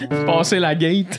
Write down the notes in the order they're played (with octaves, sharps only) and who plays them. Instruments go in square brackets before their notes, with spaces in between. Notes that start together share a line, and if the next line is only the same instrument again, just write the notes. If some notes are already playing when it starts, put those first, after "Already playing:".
Already playing: [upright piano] B2
[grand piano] D3